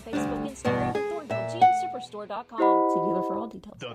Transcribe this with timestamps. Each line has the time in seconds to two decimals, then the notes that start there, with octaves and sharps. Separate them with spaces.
0.13 D2 G#2 G3 D4
0.65 E2 G2 B2 B3
0.95 G#4
1.30 A#2 E5
1.61 F#5
2.58 E4 G4 C5 D#5 F#5 B5